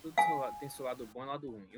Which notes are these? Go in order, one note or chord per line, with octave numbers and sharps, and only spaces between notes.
F5 G#5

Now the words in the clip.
Tudo tem seu lado bom e lado ruim.